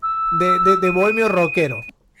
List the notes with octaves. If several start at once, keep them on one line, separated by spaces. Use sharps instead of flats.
E6
D#7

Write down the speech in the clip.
de, de, bohemio rockero.